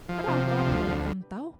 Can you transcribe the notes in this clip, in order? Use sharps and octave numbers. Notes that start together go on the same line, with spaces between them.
F3
C3
F3
D2
D2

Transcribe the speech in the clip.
ក្រៅក៏ប្រែកំតោ